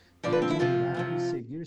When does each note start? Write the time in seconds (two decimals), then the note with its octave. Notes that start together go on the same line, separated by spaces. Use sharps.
0.23 G2 D3 F3 D5
0.32 B4
0.42 C4
0.50 E4
0.59 F2 C3 F3 F4
0.94 F2 C3 F3